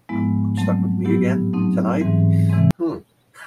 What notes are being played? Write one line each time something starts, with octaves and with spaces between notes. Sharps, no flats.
G#2 F3 G#3 B3 E4
F#3 A3 C4
A2 F#3 B3 E4 G4
F#3 A3 C4 D#4
G#2 E3 G3 C4
C3 E3 G#3 C4